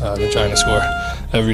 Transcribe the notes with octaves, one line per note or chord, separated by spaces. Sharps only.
G#4
F5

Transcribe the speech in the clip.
Uh, been trying to score every